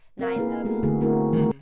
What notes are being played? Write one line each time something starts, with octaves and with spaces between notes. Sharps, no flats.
C4 A#4 F5
A#3 C4 D4 E4 G#4 B4
A3 B3 F#4 G#4 A4
D3 A3 D#4 E4 F#4 G#4
A3 C4 D4 E4 F#4 A#4
A#2 D#3 E3 G3 A3 A#4